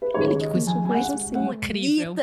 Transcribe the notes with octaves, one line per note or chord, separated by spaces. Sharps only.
B4
D#2 C#3 G#3 C#5
D#5
G#5
G#5
F#5
F#5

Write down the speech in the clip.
Olha que coisa mais assim. bonita Incrível.